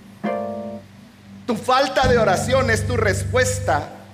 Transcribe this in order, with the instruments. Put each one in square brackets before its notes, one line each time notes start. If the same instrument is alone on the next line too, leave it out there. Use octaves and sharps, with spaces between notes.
[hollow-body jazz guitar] G#3 A3 F4 A#4 C5 D5
[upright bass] D2 G2